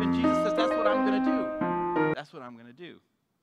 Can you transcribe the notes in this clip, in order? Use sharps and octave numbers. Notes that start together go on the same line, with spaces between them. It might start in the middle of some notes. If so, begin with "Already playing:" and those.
Already playing: F2
D#4
D#4 C5
D#5
C5
C4
D#4
F3
D#3 A#4